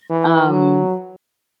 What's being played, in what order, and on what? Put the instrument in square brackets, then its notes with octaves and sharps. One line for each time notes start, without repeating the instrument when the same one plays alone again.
[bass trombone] E3
F#3